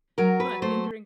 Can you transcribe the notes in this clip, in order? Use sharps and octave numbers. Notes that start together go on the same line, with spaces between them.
F#3 A#4
B4
A3 C5